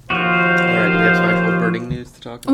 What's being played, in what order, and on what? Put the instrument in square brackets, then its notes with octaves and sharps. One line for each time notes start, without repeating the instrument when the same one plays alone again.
[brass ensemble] D#2 C5 F5 [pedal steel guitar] F3 F4 F#4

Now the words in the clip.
All right. Do we have some actual birding news to talk about?